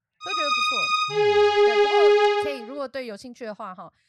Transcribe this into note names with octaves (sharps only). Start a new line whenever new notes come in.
D#6
G#4